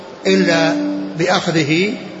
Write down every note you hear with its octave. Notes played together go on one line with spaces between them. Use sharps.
D4